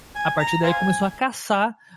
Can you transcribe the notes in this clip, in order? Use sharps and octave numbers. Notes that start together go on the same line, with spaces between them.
G#5
A#5
C5 F5 G#5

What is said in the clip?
a partir daí, começou a caçar